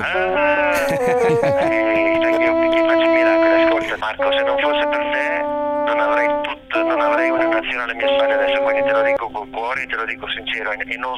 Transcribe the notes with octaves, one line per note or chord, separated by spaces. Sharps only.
F#3
D4
D4
C#4
B3
A#3
C#4
E4
C#4
D4
D4
E4
D4
E4
E4
C#4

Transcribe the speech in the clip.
Ah, eh, sai che io che faccio i miracoli. Ascolta Marco, se non fosse per te non avrei tutto, non avrei una nazione alle mie spalle adesso, quindi te lo dico col cuore, te lo dico sincero e non